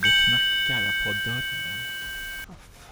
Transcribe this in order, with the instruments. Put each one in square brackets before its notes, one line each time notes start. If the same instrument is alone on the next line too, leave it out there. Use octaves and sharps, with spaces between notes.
[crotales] G6 C#7 F#7